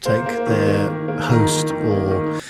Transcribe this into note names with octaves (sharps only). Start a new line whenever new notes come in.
A#3 C5
A#3
D#3
A#3
D#3
A#3
D#3 A#5
D#3
D#3
A#3
D#3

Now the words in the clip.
take their host or,